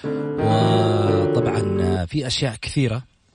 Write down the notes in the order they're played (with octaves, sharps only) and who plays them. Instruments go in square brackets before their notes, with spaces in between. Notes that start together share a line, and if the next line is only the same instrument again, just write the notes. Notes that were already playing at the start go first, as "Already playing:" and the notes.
[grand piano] D3 [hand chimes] A3 C4 D#4
[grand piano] D#3 [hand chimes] A3 C4 D#4
[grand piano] E3
F#3
[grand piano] F#3 [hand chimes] F4 A#4 C#5
[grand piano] D3 [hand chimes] F4 A#4 C#5
[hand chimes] A#3 D4 G4
A#3 D4 G4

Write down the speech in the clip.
وطبعا في أشياء كثيرة